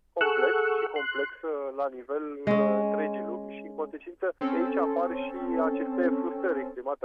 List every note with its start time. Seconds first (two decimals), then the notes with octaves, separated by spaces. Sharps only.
0.21 G#4 A4 F#5 C#6 E6 F#6
0.96 C6 F#6
2.47 G#3 C#4
4.41 C4 C#4 A4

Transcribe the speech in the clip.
complet și complexă la nivelul întregii lumi și, în consecință, aici apar și aceste frustrări exprimate,